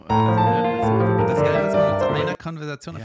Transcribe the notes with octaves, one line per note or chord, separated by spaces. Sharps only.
A2 A#5
F3
A5
A#3
F4
A2 F5
G4
F3 A4
G2 A#4
D3 D5
G3 E5
G2 D5
G2
C5
D3